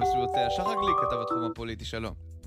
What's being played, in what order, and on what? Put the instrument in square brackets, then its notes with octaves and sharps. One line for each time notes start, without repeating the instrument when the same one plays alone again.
[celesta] G4 F#5
G4
D5 G5
B4
G4 C6
C#6
G4
D6
D5 D#6
B4
E4 E6